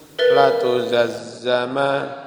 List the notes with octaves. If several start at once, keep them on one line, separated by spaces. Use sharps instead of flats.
A#4 B4 E5 A6 G7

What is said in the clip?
la tuzazzama